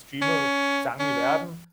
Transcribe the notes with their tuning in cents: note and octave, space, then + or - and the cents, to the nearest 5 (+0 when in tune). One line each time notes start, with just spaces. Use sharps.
C#4 +15
C#4 +25